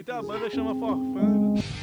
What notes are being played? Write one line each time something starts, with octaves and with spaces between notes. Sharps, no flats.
G#4
C4
C4
G#3